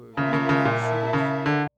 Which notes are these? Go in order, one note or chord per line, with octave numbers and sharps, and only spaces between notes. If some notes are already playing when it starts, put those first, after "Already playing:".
C#3 F4 A#4 E5 A5
C#3
C#3
A#2
E4 A#4 E5 A5
C#3
D3